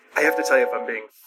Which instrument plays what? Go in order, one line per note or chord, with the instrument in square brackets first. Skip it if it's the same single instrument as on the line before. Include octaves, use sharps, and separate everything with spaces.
[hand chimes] B4 C#5 F#5 A5